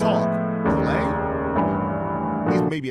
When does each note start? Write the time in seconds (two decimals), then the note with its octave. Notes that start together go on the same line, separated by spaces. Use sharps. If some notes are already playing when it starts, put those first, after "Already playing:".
Already playing: A2 F3 G#3 B3 E4
0.64 F1 D#2 C#3
1.55 A1 G2 E3
2.46 A#2 F3 A3 D4 F#4